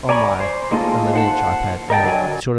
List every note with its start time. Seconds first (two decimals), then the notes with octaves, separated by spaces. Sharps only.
0.09 D5 G#5 A#5 B5 C#6
0.40 C5
0.71 G#3 A#3 D#4 F4 A4
1.14 C5 F#5 A5
1.90 A#4 D#5 G5 A5
2.04 D3 F#3 G#5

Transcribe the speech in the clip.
on my 11 inch iPad and it sort